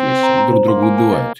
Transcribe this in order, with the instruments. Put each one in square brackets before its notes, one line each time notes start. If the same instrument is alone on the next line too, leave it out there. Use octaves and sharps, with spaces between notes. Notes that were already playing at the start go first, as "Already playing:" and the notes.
Already playing: [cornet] C4
[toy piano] C5
A#5
A#5
C5
[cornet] A#3 [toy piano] C6
[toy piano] G#5
G#5
D#5